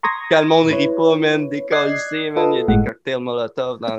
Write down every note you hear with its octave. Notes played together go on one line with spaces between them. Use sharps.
A#5 C6 C#6 D#6 G#6 A#6
E4 B4 C#5
D5 D#5 F#6 G#6 C7
F4 A4 B4 D#5
G1 A2 G#3 F#5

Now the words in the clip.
Quand le monde rit pas, man, décalissé, man, il y a des cocktails Molotov dans